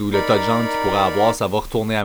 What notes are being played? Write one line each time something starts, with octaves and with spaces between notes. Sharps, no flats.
D#4 A#4 D5 B5